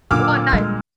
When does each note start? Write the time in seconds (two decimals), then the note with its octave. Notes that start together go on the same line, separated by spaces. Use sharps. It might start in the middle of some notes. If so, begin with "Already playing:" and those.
0.11 F#2 A#2 D3 D6 E6 F6
0.53 G3 G#3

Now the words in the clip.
Oh nein,